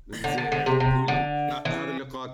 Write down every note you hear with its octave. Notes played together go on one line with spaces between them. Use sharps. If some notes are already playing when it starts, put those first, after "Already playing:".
D3
D3
D3
C3
C3
D3
E3